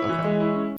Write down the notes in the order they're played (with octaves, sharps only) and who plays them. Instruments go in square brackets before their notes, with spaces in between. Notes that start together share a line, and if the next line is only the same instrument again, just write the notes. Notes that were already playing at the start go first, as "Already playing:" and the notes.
Already playing: [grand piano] E4 C#5
E3
G#3
E4
C#4